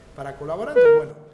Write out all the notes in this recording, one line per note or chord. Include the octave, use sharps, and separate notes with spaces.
B4
A#4